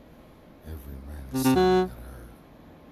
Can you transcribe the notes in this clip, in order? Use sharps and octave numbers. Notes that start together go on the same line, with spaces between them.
C3
C3
F#3